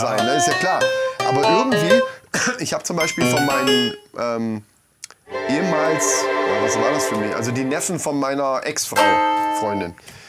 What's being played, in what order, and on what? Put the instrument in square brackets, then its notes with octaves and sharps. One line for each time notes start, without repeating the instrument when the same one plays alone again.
[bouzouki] F4
F#4
C5
G4
A3
G#3
C5
[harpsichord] C6
B2
F#5
C#4
G#4
[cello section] D4 G4 A4 A#4 C5 E5
[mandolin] D#4 G4 A4 C5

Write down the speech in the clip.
sein, ne? ist ja klar. Aber irgendwie, ich habe zum Beispiel von meinen ähm, ehemals, was war das für mich? Also die Neffen von meiner Ex-Frau, Freundin.